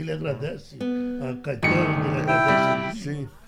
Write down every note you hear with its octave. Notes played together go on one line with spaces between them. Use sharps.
B3
G1 D2 D#3 C#7
E4 G5
C3 G3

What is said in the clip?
Ele agradece a Caetano, ele agradece a Gil, Sim.